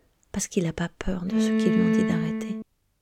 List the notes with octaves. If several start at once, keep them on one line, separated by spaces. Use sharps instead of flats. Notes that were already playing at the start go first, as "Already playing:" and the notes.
A3